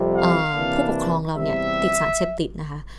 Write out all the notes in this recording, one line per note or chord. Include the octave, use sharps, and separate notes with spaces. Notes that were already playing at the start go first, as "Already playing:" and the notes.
Already playing: F2 C3 G3
F5
C3 E3 A#3 D4
E2 C3 G3 E5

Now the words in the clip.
ผู้ปกครองเราเนี่ยติดสารเสพติดนะคะ